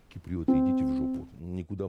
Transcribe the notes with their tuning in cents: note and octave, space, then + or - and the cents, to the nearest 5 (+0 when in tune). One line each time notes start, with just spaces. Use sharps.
C4 -10